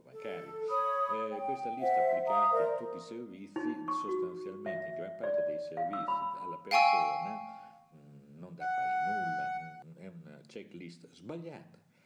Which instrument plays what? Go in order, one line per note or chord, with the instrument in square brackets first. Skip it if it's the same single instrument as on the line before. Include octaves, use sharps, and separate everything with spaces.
[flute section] A4
C#5 B5 D#6
G5
C5 E5 F#5
E5 F5 A#5 D#6
A#4 C5 D5
[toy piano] D#4
C#6
F#4
E5
D5
F5
E6
B5
[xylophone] F5 G5 G#5 C#6 E6
[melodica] F#5